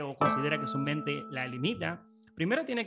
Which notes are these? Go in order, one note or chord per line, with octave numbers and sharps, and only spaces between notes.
A3 C5 D5 E6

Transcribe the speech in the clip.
o considera que su mente la limita, Primero tiene